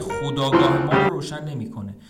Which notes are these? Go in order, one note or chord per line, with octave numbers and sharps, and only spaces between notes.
A#4
D2 E3 F3 C4 C6
D2 C#3 G3 G4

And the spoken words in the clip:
خداگاه ما رو روشن نمی‌کنه.